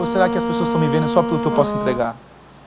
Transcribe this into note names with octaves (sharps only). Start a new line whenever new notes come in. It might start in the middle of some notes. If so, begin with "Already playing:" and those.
Already playing: A#3
G#3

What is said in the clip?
Ou será que as pessoas estão me vendo só pelo que eu posso entregar?